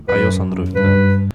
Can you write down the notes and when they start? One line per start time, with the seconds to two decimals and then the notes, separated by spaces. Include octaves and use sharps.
0.08 F#2 B4
0.75 G2 B4